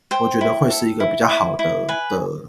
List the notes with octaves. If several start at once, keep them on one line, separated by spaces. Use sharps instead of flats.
C5 G5
E4
A4
E4
E4
E4
B4 G#5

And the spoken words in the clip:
我觉得会是一个比较好的的。